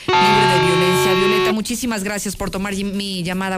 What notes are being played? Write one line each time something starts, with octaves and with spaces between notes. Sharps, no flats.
F#4 A5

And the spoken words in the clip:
libre de violencia. Violeta, muchísimas gracias por tomar mi llamada.